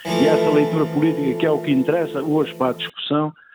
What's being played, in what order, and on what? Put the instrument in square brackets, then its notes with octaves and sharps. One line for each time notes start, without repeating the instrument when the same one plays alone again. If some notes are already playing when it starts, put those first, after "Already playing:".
[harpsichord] E3 F3 A3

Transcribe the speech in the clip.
E essa leitura política, que é o que interessa hoje para a discussão,